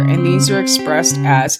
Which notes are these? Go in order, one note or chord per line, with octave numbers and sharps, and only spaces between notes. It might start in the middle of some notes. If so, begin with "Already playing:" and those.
Already playing: C#3
C4
C4
G4
C#3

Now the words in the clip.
And these are expressed as